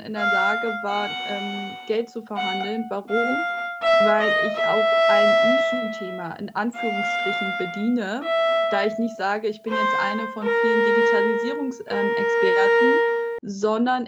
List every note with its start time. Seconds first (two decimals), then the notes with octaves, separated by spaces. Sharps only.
0.17 F5
0.90 F#5
2.37 F#5
3.09 F5
3.82 E5
4.20 D#5
4.56 E5
6.76 F5
8.23 E5
9.69 C5
10.43 A#4
11.90 A#4